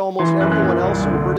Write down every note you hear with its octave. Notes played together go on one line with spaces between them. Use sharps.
E3 C6
F#2 F#6
F#6
A#2
C2
D3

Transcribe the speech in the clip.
almost everyone else who heard